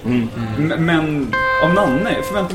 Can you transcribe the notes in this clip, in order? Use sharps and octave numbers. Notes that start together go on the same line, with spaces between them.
C5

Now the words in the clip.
Mm. M- Men av Nanne, jag förväntar